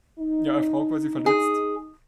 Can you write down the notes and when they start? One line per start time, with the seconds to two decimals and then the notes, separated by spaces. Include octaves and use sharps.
0.19 D#4
1.26 G#4